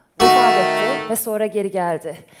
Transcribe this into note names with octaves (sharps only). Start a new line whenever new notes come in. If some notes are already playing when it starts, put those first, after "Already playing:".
D#3 A3 F#4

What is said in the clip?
vefat etti ve sonra geri geldi.